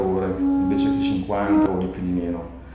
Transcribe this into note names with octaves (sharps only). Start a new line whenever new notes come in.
C#4
D#4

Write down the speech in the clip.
ore invece che 50 o di più di meno,